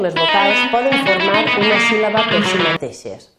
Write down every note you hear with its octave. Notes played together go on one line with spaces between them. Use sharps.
E4
D#4
C#4
B3
C#4
F#4
E4
D#4
B3
A#3
B3
A#3
A#3
G#3
F#3
E3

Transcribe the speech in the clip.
les vocals poden formar una síl·laba per si mateixes,